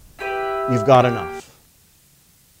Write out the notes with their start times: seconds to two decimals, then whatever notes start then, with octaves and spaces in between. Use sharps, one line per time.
0.19 E4 G4 B4 E5
0.97 A#3 D#4 G4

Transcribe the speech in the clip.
you've got enough.